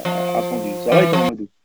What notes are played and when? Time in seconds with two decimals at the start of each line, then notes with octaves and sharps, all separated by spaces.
0.05 F3
0.92 E3
1.13 F3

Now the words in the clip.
attendu. Ça va et toi Mamadou?